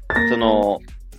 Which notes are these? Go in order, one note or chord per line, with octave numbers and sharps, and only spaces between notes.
A6
A#3 A#6